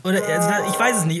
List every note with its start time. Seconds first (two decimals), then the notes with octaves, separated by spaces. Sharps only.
0.15 G#3
0.53 B1 G#2 D#3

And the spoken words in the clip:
Oder also ich weiß es nicht.